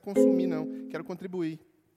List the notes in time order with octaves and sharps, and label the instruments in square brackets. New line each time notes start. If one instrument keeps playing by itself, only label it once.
[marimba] A3 C4 G#4 B4 C5